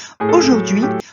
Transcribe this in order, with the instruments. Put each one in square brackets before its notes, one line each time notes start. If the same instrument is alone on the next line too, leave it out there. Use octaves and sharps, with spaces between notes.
[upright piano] A2 G#4
A4
G#4
F#3
A2 G4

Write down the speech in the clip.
Aujourd'hui,